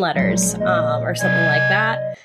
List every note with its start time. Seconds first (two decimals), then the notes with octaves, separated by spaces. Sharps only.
0.15 A#1 F3 F#3 G#3 D5
0.60 A#2 D#5
1.21 C3 F#3 D5 G#5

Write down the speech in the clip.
letters um, or something like that.